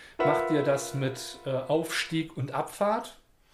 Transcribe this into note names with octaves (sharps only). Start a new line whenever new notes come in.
F4 A#4 B4 E5 F#5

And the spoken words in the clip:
macht ihr das mit äh, Aufstieg und Abfahrt.